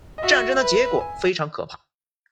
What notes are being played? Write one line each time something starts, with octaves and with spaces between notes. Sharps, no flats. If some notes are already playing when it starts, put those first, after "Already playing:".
D#5
F#4 E5
B4
G#5